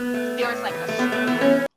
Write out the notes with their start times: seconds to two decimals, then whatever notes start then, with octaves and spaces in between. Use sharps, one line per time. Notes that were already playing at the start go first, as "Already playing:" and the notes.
Already playing: B3
0.14 A3
0.42 A2
0.70 E3 A3
0.88 A3
0.99 A2 B3
1.12 A3
1.27 E3 A3 B3
1.41 C#4